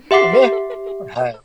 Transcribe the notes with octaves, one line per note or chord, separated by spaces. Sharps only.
G4 E5 F#5 D6 C7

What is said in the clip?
ね。はい。